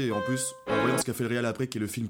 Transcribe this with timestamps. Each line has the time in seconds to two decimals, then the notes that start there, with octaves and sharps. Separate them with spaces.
0.10 C5
0.67 E3 A3 C#4 C5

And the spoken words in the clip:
Et en plus, en voyant ce qu'a fait le réal après, qui est le film